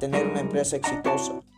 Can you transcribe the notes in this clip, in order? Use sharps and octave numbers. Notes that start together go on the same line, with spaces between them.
F#2 G3 G#3 D#4 A#4
D4 D#5 F#5 A#5
C4 E4 F#4 C#5 D5 A5